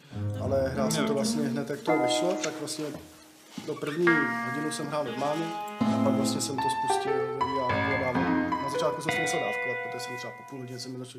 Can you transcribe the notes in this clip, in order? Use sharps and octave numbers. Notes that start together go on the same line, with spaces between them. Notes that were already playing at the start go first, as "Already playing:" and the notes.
G#2
E2
A3
A#3
D#4 F4 B4 D#5 F#5 D#6
A#3
G#3
A2 C4
A5
G4
A4
B5
A1
C7
F2
D#4
B5
B4
B4 F5 F#5